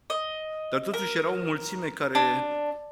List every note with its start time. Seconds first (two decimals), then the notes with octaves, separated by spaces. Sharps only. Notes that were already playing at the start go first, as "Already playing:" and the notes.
0.10 D#5
0.94 A#4
2.15 D4